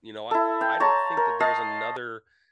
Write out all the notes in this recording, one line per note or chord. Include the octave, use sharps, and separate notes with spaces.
E4 A4
F5 G5
C#5 A5 A#5 C6
A#4
D#5 F5 A5